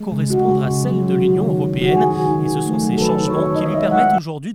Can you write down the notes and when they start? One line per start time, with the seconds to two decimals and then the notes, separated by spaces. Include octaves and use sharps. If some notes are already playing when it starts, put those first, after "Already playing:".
Already playing: G#3
0.12 C#3
0.30 G#3 F#4
0.48 C#3
0.66 C#3
0.84 F#3
1.02 F#3
1.21 D#3
1.38 D#3
1.57 D#3
1.75 F#3
1.81 F#4
1.92 D#3 G#4
2.10 D#3
2.28 D#3
2.46 D#3
2.65 A3
2.83 F#3
2.97 A4
3.01 D#3 B4
3.20 D#3
3.28 C#5
3.37 D#3
3.55 D#3 D#5
3.66 D#5
3.74 G#3 E5
3.91 D#3 F#5